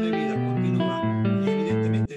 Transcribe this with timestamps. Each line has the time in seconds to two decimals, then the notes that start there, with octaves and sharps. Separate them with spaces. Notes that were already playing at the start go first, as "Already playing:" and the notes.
Already playing: A3
0.13 G4
0.35 B2
0.57 F#3
0.80 E4
1.03 A2
1.25 G3
1.47 A4
1.70 A2